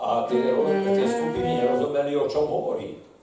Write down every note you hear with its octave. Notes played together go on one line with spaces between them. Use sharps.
A#3
G3
A#3
B3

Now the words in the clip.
A tie, tie skupiny nerozumeli, o čom hovorí.